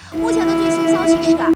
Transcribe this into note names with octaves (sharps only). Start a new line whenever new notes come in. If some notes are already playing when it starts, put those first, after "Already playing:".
E4